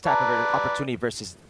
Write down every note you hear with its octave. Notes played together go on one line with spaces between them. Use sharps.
B4 D5 A5 A#5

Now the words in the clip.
type of opportunity versus